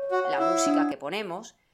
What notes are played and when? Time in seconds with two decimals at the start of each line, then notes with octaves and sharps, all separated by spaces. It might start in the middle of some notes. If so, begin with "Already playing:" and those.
Already playing: C#5
0.11 F#4
0.25 F#5
0.39 E4
0.66 D4